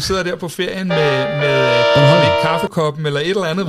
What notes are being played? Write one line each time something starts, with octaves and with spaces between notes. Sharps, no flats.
G4 G#4 A#4 D5
E4 A#4 D5